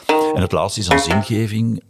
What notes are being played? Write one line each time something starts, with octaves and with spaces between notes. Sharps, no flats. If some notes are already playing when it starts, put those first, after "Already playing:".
D#3
C#3
C3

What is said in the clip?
En het laatste is aan zingeving.